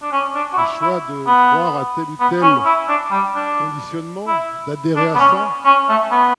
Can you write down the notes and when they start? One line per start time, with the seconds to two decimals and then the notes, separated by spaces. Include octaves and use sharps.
0.02 D4
0.12 C#4
0.35 D4
0.53 F#4
0.57 E4
0.82 E4
1.27 B3
2.20 B3
2.42 C#4
2.65 E4
2.88 D4
3.11 G3
3.35 D4
4.27 E4
4.96 D4
5.15 B3
5.19 C#4
5.65 C#4
5.89 A3
6.11 B3